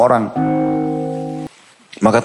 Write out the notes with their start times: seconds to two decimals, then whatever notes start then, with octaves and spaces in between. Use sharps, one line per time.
0.36 D#3 C4 F#5